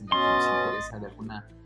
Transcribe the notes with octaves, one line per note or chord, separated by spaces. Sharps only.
B2 C#4 D#5 C6 A6